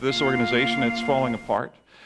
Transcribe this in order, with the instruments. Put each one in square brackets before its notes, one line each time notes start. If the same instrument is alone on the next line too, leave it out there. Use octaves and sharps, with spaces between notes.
[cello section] A#3 F4 F5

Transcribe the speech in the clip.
this organization, it's falling apart.